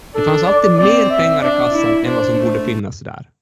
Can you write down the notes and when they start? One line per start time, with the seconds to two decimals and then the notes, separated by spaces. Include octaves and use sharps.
0.15 D4 A4
0.46 D5
0.78 C4 D5
1.10 E5
1.42 D4 D5
1.74 E4
2.05 D4 C5
2.37 A3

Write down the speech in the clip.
Det fanns alltid mer pengar i kassan än vad som borde finnas där.